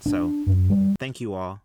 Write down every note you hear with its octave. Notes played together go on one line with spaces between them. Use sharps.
D4
F#2
G3